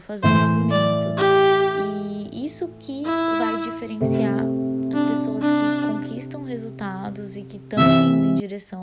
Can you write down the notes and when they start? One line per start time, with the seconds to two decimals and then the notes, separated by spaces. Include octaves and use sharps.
0.23 A2 E3 A3 C5
0.71 D5
1.17 G4
3.06 E4
4.01 C3 A3 C4
4.94 D4
5.42 D4
7.77 C3 E3 C4 E5